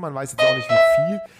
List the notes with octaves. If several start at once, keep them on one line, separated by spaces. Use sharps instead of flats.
D#5
E5